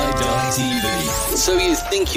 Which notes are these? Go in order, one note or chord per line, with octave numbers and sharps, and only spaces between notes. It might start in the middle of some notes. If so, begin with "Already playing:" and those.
Already playing: C4 E5
G4
C5
G5
C#5
A4
A4
F5